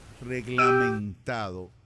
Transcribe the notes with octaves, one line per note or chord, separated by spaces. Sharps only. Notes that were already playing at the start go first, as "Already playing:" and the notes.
G4 E6 D7 D#7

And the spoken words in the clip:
reglamentado